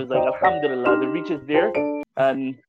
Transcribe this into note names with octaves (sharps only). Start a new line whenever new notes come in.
C5 D5 D#5 G5 A#5
C#5 D5 F#5 A#6
D4 D#4 G4 C6 F6 E7
F4 G#4 C5 G5 A5
D4 A4 D5 A5 D7